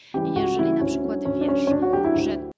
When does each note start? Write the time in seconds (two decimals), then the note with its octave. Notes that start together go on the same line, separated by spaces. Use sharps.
0.14 C#3 E3 G3 G4
0.36 C#2 F#4
0.59 C#3 E3 G3 E4
0.81 D2 C#4
1.04 D3 F#3
1.25 D2 C#4
1.41 D4
1.48 D3 F#3 C#4
1.67 C#4
1.71 D2 D4
1.82 F#4
1.93 D3 F#3 G4
2.05 E4
2.15 D2